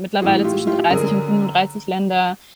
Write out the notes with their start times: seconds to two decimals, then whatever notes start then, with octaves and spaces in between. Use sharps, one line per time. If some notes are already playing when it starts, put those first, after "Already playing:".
0.22 A2 E3 F#4 G#4
0.44 F4 G4
0.67 F4 G4
0.90 F#2 D3 G#4 A#4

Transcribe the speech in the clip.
mittlerweile zwischen 30 und 35 Länder,